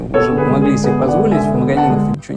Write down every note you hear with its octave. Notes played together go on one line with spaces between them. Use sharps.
B3 A4 C#5
D3
G#4 B4
G#3
G#4
D3
B3 G#4
D3
D5 F#5
G#3
E5 G#5
D3
B3
D3
F#5 A5
G#3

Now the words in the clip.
уже могли себе позволить, в магазинах-то ничего